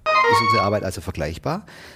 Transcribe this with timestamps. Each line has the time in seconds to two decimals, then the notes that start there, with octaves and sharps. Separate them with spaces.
0.06 D#5
0.15 C6
0.24 A#4
0.33 C#6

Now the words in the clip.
ist unsere Arbeit also vergleichbar.